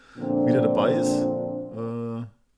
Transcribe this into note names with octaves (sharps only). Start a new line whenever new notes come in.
A#2 D3 F3 C4 D4